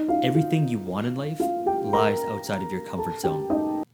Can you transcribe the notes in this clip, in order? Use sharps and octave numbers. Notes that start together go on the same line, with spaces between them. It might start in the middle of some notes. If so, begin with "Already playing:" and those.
Already playing: D#4
F4 F5
F4 F5
F4 F5
G4 G5
A#4 A#5
A4 A5
G4 G5
D#4 D#5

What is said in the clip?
everything you want in life lies outside of your comfort zone.